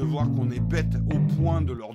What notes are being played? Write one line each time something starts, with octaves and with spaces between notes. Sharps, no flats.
D#3
A#2 C#3
A1
D3 D#3 G3
F2 C#3